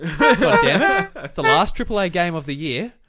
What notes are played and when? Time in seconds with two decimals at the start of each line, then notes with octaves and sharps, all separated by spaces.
0.21 A#4
0.52 A#4
0.82 G4
1.44 A4